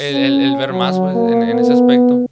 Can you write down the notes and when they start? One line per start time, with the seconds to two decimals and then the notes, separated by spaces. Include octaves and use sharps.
0.10 C#4
0.70 F#3
1.15 A#3
1.51 B3